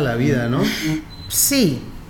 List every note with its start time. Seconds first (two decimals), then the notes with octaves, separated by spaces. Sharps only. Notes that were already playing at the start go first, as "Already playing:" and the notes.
0.23 A#2
0.53 C#3
0.83 D#3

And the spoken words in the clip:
la vida, ¿no? Sí,